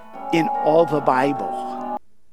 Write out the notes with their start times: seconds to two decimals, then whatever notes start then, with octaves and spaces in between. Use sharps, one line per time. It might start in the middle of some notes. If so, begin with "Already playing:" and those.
Already playing: A3 A4 B4
0.13 G3 B3 C#4 C#5
0.54 D3 A#3 A#4
0.95 G3 A3 B3 A4
1.36 B2
1.77 G#3 B3 D4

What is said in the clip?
in all the Bible.